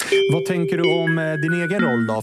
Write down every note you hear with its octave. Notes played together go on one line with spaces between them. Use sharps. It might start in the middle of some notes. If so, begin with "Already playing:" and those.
G4
F#4
G#6
F#6
A#3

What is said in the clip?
Vad tänker du om eh, din egen roll då?